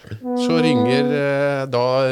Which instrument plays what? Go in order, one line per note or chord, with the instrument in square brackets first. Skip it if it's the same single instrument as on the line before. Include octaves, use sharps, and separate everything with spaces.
[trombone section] B3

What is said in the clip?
så ringer eh, da